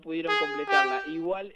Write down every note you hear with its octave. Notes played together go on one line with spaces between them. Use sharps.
G#4
G4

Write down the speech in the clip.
pudieron completarla. Igual